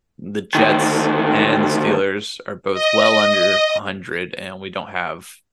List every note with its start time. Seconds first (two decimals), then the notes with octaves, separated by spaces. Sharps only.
0.55 D2 D#3
2.74 D#5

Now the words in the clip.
the Jets and the Steelers are both well under 100, and we don't have